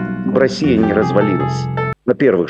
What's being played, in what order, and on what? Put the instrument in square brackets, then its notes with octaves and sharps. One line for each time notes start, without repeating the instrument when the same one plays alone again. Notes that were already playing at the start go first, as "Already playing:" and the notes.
Already playing: [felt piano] B1 G3 [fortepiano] F4 F#4
[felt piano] G3
[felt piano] F2 [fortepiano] F#4
[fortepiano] G4
[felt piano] F1 [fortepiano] G#4
[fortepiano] A4
[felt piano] F1 [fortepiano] G#4
[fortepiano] A4